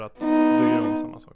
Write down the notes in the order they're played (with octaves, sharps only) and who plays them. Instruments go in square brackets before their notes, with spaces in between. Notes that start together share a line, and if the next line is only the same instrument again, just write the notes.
[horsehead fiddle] B3 D#4